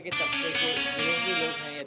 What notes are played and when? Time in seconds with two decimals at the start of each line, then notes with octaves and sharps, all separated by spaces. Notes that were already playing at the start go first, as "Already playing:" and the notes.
0.13 D4
0.33 C#4
0.55 B3
0.77 C#4
0.99 A#3